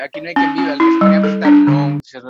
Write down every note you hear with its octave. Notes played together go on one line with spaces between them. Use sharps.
D5
C#4
C#4
E4
G3
A4
D4
D3